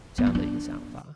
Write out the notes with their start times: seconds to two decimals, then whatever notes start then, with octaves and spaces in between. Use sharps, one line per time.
0.18 B3
0.26 F3
0.35 D4